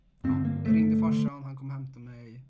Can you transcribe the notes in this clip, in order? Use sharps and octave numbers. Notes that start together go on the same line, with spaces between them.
G2 D3 C4
A#3
A3
D3